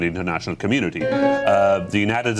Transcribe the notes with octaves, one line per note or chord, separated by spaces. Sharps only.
C4
C#4
C#5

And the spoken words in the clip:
the international community. Uh, the United